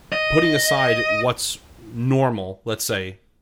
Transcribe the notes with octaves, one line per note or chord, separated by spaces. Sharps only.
D#5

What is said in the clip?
putting aside what's normal let's say